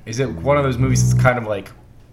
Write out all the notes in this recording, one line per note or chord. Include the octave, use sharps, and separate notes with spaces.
E2
B1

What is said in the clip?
Is it one of those movies that's kind of like